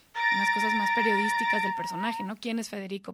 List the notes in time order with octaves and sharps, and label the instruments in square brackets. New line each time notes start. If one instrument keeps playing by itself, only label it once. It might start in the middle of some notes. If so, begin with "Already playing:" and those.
[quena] A#5 [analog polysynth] A6 A#6 D7